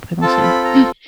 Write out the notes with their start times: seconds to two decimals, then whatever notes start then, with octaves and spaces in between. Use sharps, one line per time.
0.22 C4 F4 A4 A5
0.43 B5
0.64 A#5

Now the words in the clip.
présentiel.